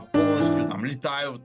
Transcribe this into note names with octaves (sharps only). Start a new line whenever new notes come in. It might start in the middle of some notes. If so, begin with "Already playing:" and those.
G#2 D4
E3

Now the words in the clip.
полностью там летают